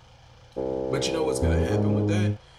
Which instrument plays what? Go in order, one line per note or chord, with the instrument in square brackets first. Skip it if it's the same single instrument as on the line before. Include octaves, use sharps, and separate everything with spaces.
[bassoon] C2
[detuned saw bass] E2
G#2